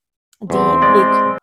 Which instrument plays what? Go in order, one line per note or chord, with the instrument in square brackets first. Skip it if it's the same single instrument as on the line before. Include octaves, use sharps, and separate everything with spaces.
[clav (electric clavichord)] E2 [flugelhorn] C4
[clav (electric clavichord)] G#3 D5